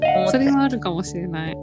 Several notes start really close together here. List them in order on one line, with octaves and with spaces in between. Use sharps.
D#5 F5 F#5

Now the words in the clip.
それはあるかもしれない。